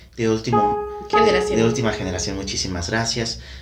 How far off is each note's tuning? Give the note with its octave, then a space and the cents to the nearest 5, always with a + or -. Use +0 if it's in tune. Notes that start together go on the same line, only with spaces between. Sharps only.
G#4 +0
G#4 +15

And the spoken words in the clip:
de último Generación. de última generación, muchísimas gracias,